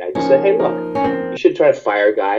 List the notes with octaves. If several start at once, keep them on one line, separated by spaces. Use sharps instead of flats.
F3 A#3 C#4 D#4 A#4
F3 A#3 D#4 A#4
C#4
F3 A#3 C4 D#4 A#4